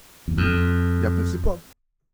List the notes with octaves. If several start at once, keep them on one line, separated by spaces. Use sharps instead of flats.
E2
F2